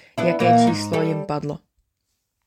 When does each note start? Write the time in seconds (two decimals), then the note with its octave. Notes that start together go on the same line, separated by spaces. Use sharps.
0.18 B3 D4 E4
0.40 A#2 E3 A#3
0.67 G#2 D#4
0.93 G3 A4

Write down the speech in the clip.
jaké číslo jim padlo.